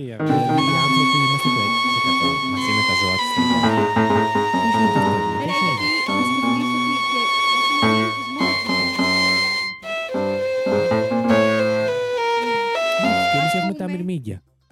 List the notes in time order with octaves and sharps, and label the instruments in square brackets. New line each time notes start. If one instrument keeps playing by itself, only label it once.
[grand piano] D#3
[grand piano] D3 [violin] G5
[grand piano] D#3
[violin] C#6
[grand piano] E3
C3
[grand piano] B2 [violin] C#6
[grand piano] A#2
B2
C3
C#3
C3
[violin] C6
B5
[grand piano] B2
A#2
A2
[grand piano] G#2 [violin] A#5
[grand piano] A2
G#2
A2
G#2
F#2
A2
G#2
G2
G#2
[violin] C#6
C6
[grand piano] G2 [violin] C#6
[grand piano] B2
C3
A#2
B2
[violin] C#6
[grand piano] A2
[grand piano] F#2 [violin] C6
[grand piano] F#2 [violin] C6
[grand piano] F2
[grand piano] F#2 [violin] C6
[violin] E5
[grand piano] G2 [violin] C5
[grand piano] G2
G#2
A2
A#2
A#2
[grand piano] A2 [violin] C#5
[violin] C5
B4
A#4
A#4
E5
[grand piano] F#2 [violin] F5